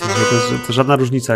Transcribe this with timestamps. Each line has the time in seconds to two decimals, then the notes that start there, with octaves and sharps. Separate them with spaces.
0.01 F3
0.08 G3
0.14 B3